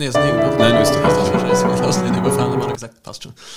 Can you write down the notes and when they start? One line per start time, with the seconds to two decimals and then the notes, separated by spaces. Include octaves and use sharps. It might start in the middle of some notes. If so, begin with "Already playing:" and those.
0.15 D2 D5
0.29 E3
0.38 E5
0.45 C#3
0.59 C#3 D5
0.73 D2 E5
0.86 C#3 D5
1.04 B1 B4
1.20 F#3
1.34 B1
1.49 F#3 B4
1.65 B1
1.79 B2
1.95 F#3
2.10 F#2
2.25 C#3
2.39 C#3
2.55 C#3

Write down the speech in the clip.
Nee, das ist hier gemacht. Nein, in Österreich. Das ist wahrscheinlich Ausländer überfahren, haben alle gesagt, passt schon.